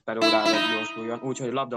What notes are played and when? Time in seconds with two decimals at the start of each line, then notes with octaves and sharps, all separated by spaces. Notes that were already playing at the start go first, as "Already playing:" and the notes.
0.21 E4
0.45 E4
0.53 D#4